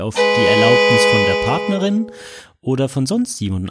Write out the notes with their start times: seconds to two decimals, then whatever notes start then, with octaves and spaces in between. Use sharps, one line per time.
0.16 G#3 B4